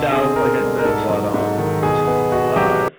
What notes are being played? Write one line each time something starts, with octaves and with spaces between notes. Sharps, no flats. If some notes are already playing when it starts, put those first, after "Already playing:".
Already playing: B2 D3 A4
C4 G#4
B2 A#4
G3
A#4
G#2 A4
F#3
G#2
D#3
B2 G#4
B3
B2 F#4
F#3 G4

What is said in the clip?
doubts, like I said, but um, uh,